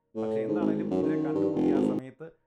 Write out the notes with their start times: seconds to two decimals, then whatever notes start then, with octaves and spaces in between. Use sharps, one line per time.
0.16 A2
0.48 G#2
0.60 G#1
0.73 G#1
0.91 F#2
1.02 D#3
1.35 G2
1.55 F1
1.75 G#1